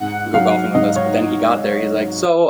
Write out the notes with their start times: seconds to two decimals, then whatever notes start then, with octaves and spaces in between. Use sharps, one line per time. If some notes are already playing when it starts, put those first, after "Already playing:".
Already playing: G#2 F#5
0.34 F#3 F5
0.75 G#2 D#5
0.96 C#5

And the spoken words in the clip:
go golfing with us, but then he got there, he's like, so